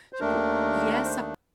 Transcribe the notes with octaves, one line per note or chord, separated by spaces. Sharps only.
C5
D#2 D#3 A3 D4 A#4
C5